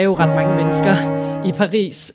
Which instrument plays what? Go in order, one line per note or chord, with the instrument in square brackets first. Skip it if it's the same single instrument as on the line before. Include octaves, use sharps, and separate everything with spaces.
[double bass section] D#3 C#4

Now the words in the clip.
jo ret mange mennesker i Paris.